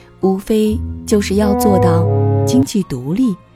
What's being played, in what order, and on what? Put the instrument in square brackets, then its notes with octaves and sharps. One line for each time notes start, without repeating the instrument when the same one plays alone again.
[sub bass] E2
[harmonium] B3
[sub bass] G#2
[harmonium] C#3
[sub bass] A2